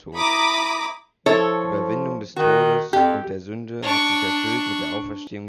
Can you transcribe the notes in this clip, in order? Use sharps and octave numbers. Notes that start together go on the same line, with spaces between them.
E4 A#5 B5 D6 D#6
F3 E4 A4 C#5
D#3 F#4
F2 G4
D4 C#6